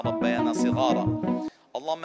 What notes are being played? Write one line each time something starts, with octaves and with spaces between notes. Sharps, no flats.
A#2 E4
F#3 B3
A#2 D#4
F#3 B3
A#2
F#3 B3
A#2
F#3 B3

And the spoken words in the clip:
ربيانا صغارا. اللهم